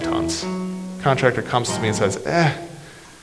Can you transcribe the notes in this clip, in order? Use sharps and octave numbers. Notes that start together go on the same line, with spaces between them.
E2 E4
F#3
B1 G#2 F3 F4 D#5 G5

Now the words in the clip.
tons. Contractor comes to me and says, eh,